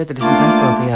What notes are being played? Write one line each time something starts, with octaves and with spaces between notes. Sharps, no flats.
G3 A3 A#3 D4 F4 D6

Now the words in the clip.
48.